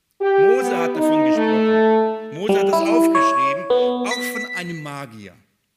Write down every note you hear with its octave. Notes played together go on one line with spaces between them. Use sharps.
G4
B3
D#4
A3
G3
E4
C#5
B3
B6